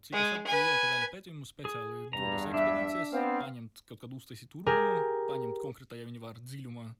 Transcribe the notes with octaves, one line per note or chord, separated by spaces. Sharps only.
G#3
B4 G#5
G#4
E2 G2 A#5
D4 E5
B3 C4 F5
G4 G#4 A#4